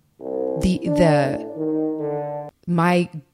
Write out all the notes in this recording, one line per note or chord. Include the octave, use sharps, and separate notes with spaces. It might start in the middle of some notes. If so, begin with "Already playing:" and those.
C2
D4
A1
D#3
D3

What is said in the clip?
the the my